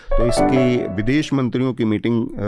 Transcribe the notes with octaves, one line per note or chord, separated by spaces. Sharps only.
C#5
D5
E5
G2 D3 G3 B3 D4 D5 F#5
C#5 E5